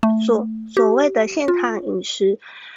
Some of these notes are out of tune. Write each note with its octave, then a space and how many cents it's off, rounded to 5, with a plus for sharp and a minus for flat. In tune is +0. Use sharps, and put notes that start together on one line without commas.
A3 +0
G4 -30
F4 +15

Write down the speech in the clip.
所所谓的现场饮食，